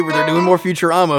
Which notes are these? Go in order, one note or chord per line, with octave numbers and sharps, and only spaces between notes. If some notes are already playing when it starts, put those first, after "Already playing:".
Already playing: A#5 C#6
B4 D#5
E4